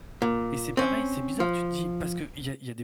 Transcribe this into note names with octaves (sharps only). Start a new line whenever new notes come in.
A#2
C4 C#4
F3